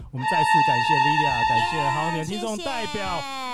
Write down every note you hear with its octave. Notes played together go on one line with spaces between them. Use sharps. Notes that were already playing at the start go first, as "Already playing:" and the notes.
A5 A#5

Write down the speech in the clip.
我们再次感谢 Lydia，感谢好听众代表。